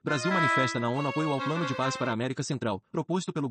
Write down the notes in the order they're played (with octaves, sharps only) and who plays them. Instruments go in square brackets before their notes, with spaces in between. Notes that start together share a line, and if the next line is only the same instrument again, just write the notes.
[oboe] F4 [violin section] D#5
[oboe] F4
E4
[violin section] C#5
[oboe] C#4 [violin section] C5
[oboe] D4
C#4
C4